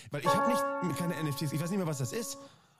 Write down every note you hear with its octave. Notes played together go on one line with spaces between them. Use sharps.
C#4 C#5 A5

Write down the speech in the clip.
weil ich habe nicht keine NFTs, ich weiß nicht mehr, was das ist.